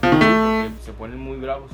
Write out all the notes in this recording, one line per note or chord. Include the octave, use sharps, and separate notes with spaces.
F3
D#3
A3